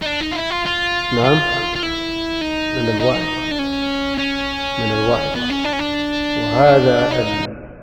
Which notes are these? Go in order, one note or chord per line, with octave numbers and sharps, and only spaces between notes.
D#4
D4
D#4
F4
E4
F4
F4
F4
F4
E4
D#4
D#4
D4
C#4
C#4
B3
C#4
D4
C#4
D4
D#4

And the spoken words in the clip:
نعم من الوعي من الوعي. وهذا